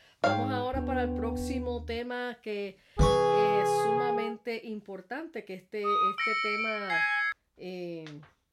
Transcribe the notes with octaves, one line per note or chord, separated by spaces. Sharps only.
G#2 C5 C#5 F5 G5
D#2 B3 D4
C3 E3 G#4 B5 C#6
D#6
E6 A#6 C#7 D7
G#5 G#6 C7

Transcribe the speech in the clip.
Vamos ahora para el próximo tema que es sumamente importante, que este, este tema eh,